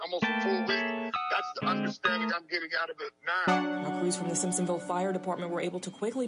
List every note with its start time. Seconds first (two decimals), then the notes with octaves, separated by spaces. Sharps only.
0.22 A3 A#3 B4 G5 A5
0.69 A#3 G#4 A4 C#5 E5
1.14 F#5 D#6 E6
1.62 D3 G#3 C4
2.05 A3 A#4 D#6
3.47 F#3 D4 F#5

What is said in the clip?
almost a full week. That's the understanding I'm getting out of it now. Now, crews from the Simpsonville Fire Department were able to quickly